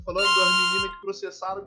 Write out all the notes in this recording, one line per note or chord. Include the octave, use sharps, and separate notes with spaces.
C6 F6